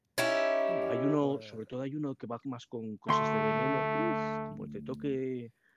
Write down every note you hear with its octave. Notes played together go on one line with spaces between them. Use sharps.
C#4 D#4 E4 G4
D2 A3 C6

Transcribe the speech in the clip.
Anda, Hay uno, sobre todo hay uno que va más con cosas de veneno. Uf, como te toque